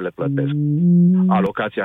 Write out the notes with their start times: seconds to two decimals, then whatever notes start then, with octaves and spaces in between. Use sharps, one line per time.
0.20 C#3
0.50 D3
0.79 F3
1.09 F#3